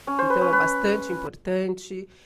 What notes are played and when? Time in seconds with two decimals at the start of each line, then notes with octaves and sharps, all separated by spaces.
0.07 C#4
0.19 C5
0.30 B4
0.41 C#4
0.53 B4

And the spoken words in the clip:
então é bastante importante.